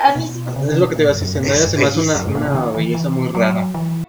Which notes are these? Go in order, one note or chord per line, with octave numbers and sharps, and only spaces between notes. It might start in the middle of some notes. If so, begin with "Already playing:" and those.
B2
C#3
C#3
B2
A#2
F#2
F#2
A#2
G#2
F#2
G#2
F#2
G#2
A#2
C#3
D#3
E3
E3
F#3
E3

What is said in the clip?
A mí sí. Es lo que te iba a decir. Zendaya se me hace una, una belleza muy rara.